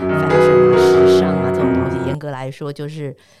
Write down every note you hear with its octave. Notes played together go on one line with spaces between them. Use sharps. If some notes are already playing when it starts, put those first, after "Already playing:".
Already playing: F#2
D#3
F#3 G#4 B4
F#3
F#2 F#4 A#4
F#2
F#3
F#2
F2
F2